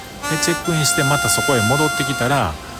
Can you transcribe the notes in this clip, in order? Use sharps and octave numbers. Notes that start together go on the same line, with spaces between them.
D4
F5